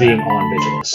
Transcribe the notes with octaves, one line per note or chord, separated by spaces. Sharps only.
D3 G#5
A5
D3
B5
A3 B5
D3 C6